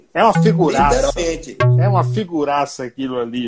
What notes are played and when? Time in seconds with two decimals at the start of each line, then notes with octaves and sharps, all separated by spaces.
0.35 E3
0.79 D#1
1.60 B2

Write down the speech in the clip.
É uma figuraça. Literalmente. É uma figuraça aquilo ali.